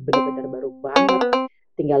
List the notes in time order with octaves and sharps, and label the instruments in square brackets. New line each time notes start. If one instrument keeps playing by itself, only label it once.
[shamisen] C4
C#4
C4
B3
C4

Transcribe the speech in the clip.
bener-bener baru banget tinggal